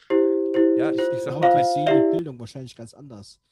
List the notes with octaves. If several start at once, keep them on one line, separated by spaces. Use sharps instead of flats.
E4 G4 C5
E4 G4 C5
F4 C5
F4 C5 F5
E4 G4 D5 E5